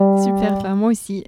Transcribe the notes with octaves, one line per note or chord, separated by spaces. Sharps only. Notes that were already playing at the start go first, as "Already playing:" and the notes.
Already playing: G3